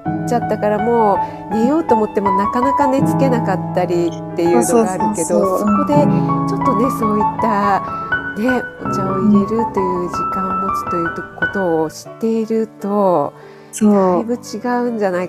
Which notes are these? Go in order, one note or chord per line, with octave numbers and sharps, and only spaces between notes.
G#2 E3 F#5
F#5
F#5
A5
G#5
A5
B5
C#6
B5
A5
G#2 E3
G#5
F#5
A5
C#6
E6
D6
E6
C#2 C#3 E3 A5
C#6
B5
C#6
D6
C#6
A5
B5
C#6
E6
F#6
F#6
C#2 B2 E6
D6
C#6
A5
B5
C#6
E6
E6
E6
D6
E6
F#6
F#6